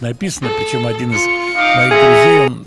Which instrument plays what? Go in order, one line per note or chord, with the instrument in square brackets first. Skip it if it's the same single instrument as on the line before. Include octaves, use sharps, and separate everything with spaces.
[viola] A4
[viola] F4 [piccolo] C#7
[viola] D#4 D6 [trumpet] F5
[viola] C4 A#5 [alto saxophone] G#4 [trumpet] E5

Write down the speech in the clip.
написано. Причем один из моих друзей, он